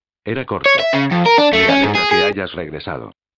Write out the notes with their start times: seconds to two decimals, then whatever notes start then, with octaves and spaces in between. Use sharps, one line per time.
0.66 C#5
0.80 E5
0.93 C#3
1.11 F2
1.26 A#4
1.38 D4
1.53 A3
1.69 C#4
1.84 G#2
1.95 G#4
2.12 G#4